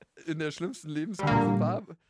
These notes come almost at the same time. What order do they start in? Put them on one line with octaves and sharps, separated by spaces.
G3 D3 A#3 A#2